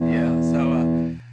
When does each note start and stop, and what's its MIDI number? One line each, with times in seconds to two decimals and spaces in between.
0.01 1.15 40